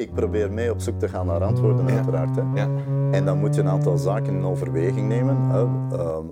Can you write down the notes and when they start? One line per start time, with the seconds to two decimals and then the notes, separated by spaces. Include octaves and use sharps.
0.09 F2
0.44 F#2
1.14 F#2
1.48 B2
1.83 C3
2.53 C#3
2.88 C#3
3.23 D3
3.93 C#3
4.63 C3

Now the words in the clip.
Ik probeer mee op zoek te gaan naar antwoorden, uiteraard. Hè? Ja. En dan moet je een aantal zaken in overweging nemen. Ehm,